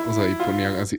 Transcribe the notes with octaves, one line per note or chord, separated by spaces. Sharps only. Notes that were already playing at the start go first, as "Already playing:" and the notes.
Already playing: E4
F4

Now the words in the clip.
O sea, y ponía así.